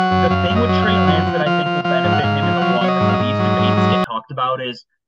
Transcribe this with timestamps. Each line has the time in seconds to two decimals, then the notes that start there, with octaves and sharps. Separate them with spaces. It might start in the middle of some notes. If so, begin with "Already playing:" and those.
Already playing: F#3 F#5
0.11 F#2
0.31 F#2 F5
0.50 F#2
0.56 D#5
0.69 F#3
0.82 F5
0.88 F#2
1.07 F3 F#5
1.27 F3
1.46 F3 F5
1.66 F3
1.84 F3 F5
2.04 G#2
2.13 F#5
2.23 G#2 F5
2.42 F3
2.57 F#5
2.61 F#3 F5
2.81 F#3 C#5
2.88 D#5
3.00 G#2
3.09 F5
3.14 D#5
3.19 G#2
3.39 F#3
3.59 G#2
3.77 F#3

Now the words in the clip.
The thing with Trey Lance that I think will benefit him in the long run when these debates get talked about is